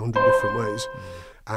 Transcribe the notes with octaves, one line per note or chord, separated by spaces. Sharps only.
C5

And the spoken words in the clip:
hundred different ways. Mm.